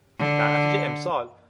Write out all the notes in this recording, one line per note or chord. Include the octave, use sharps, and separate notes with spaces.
D3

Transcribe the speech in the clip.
در نتیجه امسال